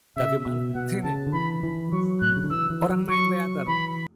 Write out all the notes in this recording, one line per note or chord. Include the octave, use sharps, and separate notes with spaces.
C#3 E5
B2
B2 F#5
C#3 A5
D3
E3 B5
E3
F#3 C#6
A2 F#6
B2
C#3
D3
E3 E6
E3
F#3
F#3 C#6
E3 B5